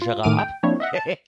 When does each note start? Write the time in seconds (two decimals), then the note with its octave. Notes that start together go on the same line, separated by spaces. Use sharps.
0.02 F4
0.23 A2 D#3 A3 D6 F6 D#7
0.38 G5
0.63 F3 A#3 C4 D4 E4 C#5
0.80 D#5 E5 F#5
0.95 A5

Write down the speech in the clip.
Gerard ab.